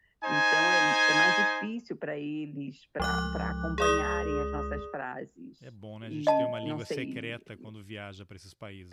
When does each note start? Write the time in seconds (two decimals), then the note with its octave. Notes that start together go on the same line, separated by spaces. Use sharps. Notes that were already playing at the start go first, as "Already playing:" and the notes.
0.23 D#4 C5 G#5
3.00 C#2 F3 D6 F#6
3.78 G#4 D5 D#6
6.27 D#5 A5